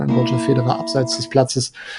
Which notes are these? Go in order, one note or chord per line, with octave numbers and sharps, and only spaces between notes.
A#3 E4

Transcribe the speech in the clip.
ein Roger Federer abseits des Platzes